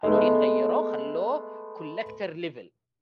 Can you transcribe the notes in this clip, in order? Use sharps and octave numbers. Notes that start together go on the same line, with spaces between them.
G#3 A3 B3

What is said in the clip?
الحين غيروه خلوه collector level